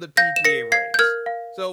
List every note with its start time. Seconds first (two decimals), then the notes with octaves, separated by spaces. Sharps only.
0.17 F5 G6 A#6
0.36 E7
0.45 A#4 A#6 C#7
0.72 F5 G#6 C7
0.94 G6
0.99 A#4 F6 G#6
1.26 F5